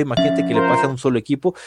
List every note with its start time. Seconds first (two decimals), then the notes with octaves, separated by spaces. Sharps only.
0.17 F3 C#4 E5
0.54 F4 A#4 C5